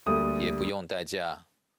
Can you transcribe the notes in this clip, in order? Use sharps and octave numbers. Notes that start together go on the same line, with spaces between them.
D2 D3 G3 A#3 D#6